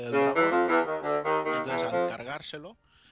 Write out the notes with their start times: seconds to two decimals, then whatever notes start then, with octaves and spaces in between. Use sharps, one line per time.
0.13 C#3
0.35 E2 E3
0.51 F2 F3
0.68 E2 E3
0.85 D#2 D#3
1.02 D2 D3
1.24 D#2 D#3
1.46 D#2 D#3
1.68 E2 E3
1.91 F2 F3